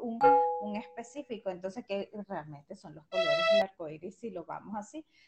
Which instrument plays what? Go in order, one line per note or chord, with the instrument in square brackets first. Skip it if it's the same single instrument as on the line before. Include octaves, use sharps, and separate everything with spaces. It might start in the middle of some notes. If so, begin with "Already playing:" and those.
[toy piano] B4 G#5
[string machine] E5